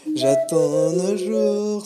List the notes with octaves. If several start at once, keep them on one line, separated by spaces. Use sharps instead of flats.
D#4
E5
B4
C5
F#4
C#5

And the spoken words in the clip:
J'attends un jour